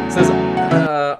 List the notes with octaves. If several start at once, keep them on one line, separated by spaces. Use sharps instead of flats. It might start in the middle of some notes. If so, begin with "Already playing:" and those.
Already playing: E2 C#3 F#3 A3
E2 C#3 F#3 A3
F#5
C#3 E3 E5